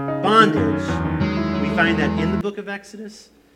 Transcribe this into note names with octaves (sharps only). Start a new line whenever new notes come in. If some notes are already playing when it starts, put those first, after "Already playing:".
Already playing: C#3
D#4
A3
D#3
F#2
C#4
E2
D#3
F#3 G#3
E4
F#3
A3
E2
E2
E4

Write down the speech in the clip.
bondage. We find that in the book of Exodus.